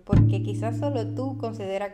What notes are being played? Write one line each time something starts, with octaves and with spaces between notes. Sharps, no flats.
A2 D4